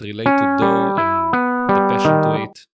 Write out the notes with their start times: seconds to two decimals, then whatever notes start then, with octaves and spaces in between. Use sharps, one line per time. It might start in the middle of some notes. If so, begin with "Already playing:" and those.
0.26 C#4
0.62 G3
0.98 E4
1.33 B3
1.69 G3
2.05 D#3